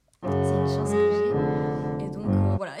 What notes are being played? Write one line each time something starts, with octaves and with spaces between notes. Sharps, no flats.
F#2 C#3
G#3
F1 D3
G1 G2